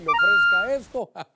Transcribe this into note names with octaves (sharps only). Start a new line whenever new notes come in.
D6
A#5
F6